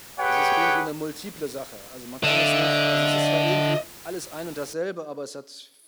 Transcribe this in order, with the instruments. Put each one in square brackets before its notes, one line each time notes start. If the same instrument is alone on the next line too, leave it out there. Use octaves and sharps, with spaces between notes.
[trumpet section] G4 G#4 B4 C#5 F#5 G5
[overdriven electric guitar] D3 [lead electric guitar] D#5 E5